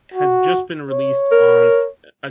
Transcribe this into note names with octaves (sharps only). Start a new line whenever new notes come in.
F#4
C#5
A#4